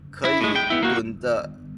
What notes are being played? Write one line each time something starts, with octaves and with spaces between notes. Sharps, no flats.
E4
A2 G#3
G5
B3 E4
A#3 F#4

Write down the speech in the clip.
可以蹲的